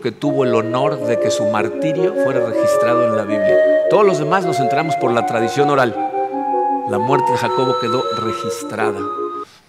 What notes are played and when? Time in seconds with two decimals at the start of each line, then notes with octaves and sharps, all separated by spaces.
0.23 E4 D#5
0.42 G#4 C5
0.61 E4
0.80 G#4 C5
0.99 D4 D5
1.18 F4 G#4
1.37 D4
1.56 F4 G#4
1.75 C#4 C#5
1.94 F#4 A#4 C#5
2.13 C#4 C#5
2.32 F#4 A#4 C#5 D5
2.51 E4 D5
2.70 G#4 C#5
2.89 E4
3.09 G#4 C#5
3.27 D4 D#5
3.46 F#4 A#4 C#5
3.65 D4
3.84 F#4 A#4 C#5
4.03 F#4 E5
4.22 A4 C#5 E5
4.41 F#4 F5
4.60 A4 C#5
4.79 D4
4.99 F4 A#4 C#5
5.05 G5
5.17 D4 F#5
5.36 F4 A#4 C#5
5.56 D#4
5.74 G4 C5
5.93 D#4 G5
6.12 G4 C5 G5
6.31 C#4 G#5
6.51 F#4 B4
6.69 C#4
6.89 F#4 B4
6.97 A5
7.08 F#4 A#5
7.27 B4
7.45 F#4 E6
7.65 B4
7.84 F4
8.02 A#4 C#5
8.21 F4
8.41 A#4 C#5
8.60 D4
8.79 F4 G#4
8.97 D4 D#6
9.17 F4 G#4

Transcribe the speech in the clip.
que tuvo el honor de que su martirio fuera registrado en la Biblia. Todos los demás nos enteramos por la tradición oral. La muerte de Jacobo quedó registrada.